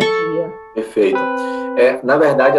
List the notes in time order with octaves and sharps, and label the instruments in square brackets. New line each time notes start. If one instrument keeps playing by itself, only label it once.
[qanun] A4 C#6
[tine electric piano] C4 B4
C5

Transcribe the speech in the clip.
a dia. Perfeito. É, na verdade,